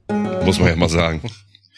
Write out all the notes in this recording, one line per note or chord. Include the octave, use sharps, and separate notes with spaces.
G#3
F#3
G#3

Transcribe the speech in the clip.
Muss man ja mal sagen.